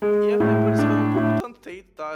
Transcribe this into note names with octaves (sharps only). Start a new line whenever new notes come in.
G#3
A2
D4
A2